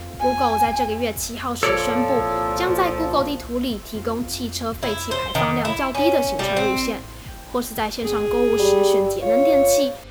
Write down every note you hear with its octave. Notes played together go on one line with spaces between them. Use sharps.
G#5
A#2 F3 A4 C#5 D5
E4
C5
D#3
E4
C#4
G3
C4
G#4
G3
F4 C#5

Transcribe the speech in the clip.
，Google 在这个月七号时宣布，将在 Google 地图里提供汽车废气排放量较低的行程路线，或是在线上购物时选节能电器，